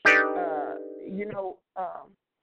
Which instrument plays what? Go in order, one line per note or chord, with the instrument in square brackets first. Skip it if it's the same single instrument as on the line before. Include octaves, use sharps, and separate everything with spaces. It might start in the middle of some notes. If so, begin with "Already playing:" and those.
[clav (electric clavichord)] D4 D#4 G4 A4 B4 D5